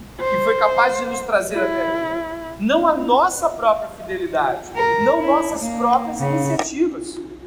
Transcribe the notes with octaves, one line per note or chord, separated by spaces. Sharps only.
C5
E4
A#4
E4
A#3
C#3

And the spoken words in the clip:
que foi capaz de nos trazer até aqui. Não a nossa própria fidelidade, não nossas próprias iniciativas.